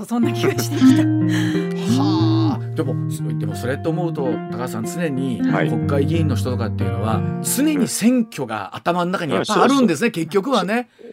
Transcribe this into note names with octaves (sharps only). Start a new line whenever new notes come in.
A#2 F4
A#2
C4
A#2 D#4
F3
F3 G4
A#2
A#2
A#2
D#3
D#3
G2 F4
D#3
F3 F4
D#4
F4
F3
F3 F4
F3
C4
D#3 A#3
G2
G2
G2
A#2 A#3
F3
F3